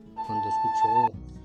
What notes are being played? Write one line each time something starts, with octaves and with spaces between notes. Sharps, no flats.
A5